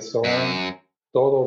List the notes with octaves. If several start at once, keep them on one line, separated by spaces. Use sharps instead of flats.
F#2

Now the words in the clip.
son, todo